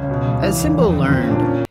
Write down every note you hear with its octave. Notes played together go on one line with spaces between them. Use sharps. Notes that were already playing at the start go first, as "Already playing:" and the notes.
Already playing: C#2 C#4
B2
C#2
E3
E1
F2
D3
A#2 C4
C#4
A#2
D4
C#4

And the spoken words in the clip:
As Cymbal learned,